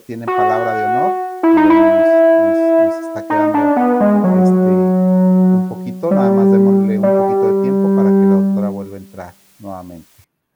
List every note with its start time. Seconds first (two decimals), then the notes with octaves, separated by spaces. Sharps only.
0.27 F#4
1.43 E4
1.57 D#4
1.70 E4
3.30 D#4
3.54 D4
3.76 B3
4.00 G#3
4.24 F#3
6.11 G3
7.03 G3